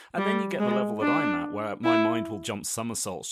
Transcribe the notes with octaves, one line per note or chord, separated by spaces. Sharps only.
G3
G#3
D4
E4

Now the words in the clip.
And then you get the level that I'm at, where my mind will jump somersaults